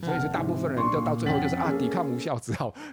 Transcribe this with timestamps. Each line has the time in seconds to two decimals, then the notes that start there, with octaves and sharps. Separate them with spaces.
0.06 F1 F#5 A5 F6
0.34 G#2 C3 E3
0.75 B1 D4 C6 C#6
0.92 A#2
1.25 F2 C#4 F#5 A6 B6 F#7
1.64 A#3 C#4 G#4 A4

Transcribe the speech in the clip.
所以是大部分人都到最后就是啊，抵抗无效，只好